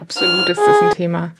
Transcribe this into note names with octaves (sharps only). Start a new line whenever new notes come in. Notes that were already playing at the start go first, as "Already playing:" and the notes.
F6
G#4